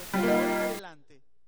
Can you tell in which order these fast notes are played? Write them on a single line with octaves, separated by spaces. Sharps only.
G3 F4 A#3 D#4